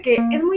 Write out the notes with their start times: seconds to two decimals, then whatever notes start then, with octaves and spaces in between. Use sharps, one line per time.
0.18 A#3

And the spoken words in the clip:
que es muy